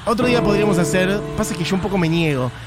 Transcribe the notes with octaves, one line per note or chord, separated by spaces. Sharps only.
D3 F3 F#3 G#3 A3 E4